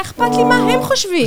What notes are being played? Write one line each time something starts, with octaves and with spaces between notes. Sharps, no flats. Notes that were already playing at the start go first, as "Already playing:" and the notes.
D3 B3 D4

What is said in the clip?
אכפת לי מה הם חושבים?